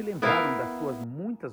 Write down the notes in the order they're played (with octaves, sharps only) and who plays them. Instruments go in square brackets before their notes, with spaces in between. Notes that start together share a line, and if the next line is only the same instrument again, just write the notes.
[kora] B3 E4 A#4 F5